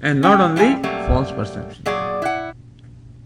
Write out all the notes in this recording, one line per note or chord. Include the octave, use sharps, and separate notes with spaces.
C#4 G5
F3 G3 E4 B4 G#5
F#3 G3 A3 A#3
A#2 F#3 G#4 D5
E4 F#5